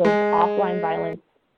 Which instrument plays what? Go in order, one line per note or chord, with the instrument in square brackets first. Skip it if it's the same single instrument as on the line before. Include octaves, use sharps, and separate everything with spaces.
[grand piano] G#3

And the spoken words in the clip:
of offline violence